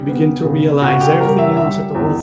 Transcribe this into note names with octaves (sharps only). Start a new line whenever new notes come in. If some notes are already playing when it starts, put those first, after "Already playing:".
Already playing: C#3 G3
B3
C#3
C#3 F#4
G4
G3 A#4
E5
G3 E5
E2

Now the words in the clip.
begin to realize everything else that the world